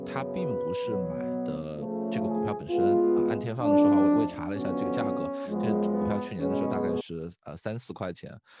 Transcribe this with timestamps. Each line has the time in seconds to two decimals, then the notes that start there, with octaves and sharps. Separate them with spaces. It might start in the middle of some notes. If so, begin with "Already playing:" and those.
Already playing: F#2 C#3 F#3 B3
0.36 B4
0.83 B2 F#3 B3
1.75 C#3 F3 A3
2.22 G#4
2.68 A2 G#3 B3 F4
3.61 F2 F3 A3 D4
4.54 F2 D3 F#3 B3 C#4
5.46 F#2 F3 G#3 B3
5.92 B3
6.39 B2 G#3 B3 C#4